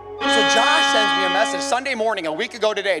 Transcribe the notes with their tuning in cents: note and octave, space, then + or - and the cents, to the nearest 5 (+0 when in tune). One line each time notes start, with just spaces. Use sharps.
C#4 +0 D6 +30